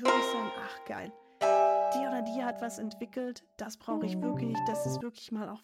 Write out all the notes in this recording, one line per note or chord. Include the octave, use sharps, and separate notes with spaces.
C4 A#4
G3 E5 G#5
D#4
F#3
D4
C3
A5
D5
C3